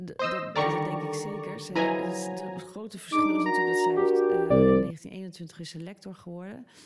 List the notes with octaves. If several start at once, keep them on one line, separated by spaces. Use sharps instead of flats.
C5 D#5 E6
D3 D#3 G3 A4 D5 A#5 C#6
F3 F#3 E4 B4 D#5 G#5 A#5
G#3 D4 D#4 D6
D4 F#4 A#4 A#5
G4
C2 D5